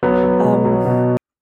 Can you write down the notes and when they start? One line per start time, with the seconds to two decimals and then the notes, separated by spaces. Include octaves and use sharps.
0.03 F#3 B3
0.23 F#3
0.44 B2
0.64 F#3
0.85 B2